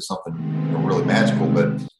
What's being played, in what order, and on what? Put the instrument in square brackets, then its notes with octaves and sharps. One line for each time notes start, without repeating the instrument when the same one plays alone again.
[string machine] C3 D#3 G#3 A3 B3 C4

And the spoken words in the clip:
something you know really magical. But